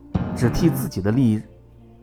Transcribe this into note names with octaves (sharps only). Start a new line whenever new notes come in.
B1 F2 F3 A#3
G1 D2 G#2 C#3
C3 F#3 G3 B3